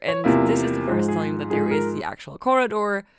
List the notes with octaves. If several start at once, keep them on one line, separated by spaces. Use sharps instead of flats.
C#5
E2 C3 F3 A#3 E4
G#2 F3 G#3 C5
G#4
G#2 F3 G#3 G#4
G#4
A#4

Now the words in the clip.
And this is the first time that there is the actual corridor.